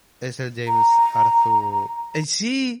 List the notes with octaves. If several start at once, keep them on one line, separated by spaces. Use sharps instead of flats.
A#5